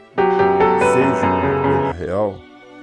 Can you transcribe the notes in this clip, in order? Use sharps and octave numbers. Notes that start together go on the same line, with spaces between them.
F#3 G4
F#2 G4
F#3 A4
F#2 B4
F#2
F#2
C#3
C#3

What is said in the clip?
seja uma coisa real,